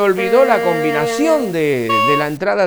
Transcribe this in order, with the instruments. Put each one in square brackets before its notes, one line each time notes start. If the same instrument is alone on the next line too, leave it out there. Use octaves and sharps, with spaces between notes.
[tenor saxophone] A#3
C#5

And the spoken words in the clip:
olvidó la combinación de, la entrada